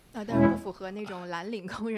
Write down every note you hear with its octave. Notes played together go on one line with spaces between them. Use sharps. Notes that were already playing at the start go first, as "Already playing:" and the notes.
E2 B2 G#3 C#4 E4